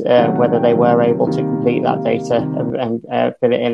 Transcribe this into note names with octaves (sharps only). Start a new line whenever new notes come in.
C3 D#3 F#3 A3 F#5
F#5
G5
C3 D#3 F#3 A3
C3 D#3 G3 A#3
C3 D#3 G3 A#3
C3 D#3 G3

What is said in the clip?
uh, whether they were able to complete that data and, and uh, fill it in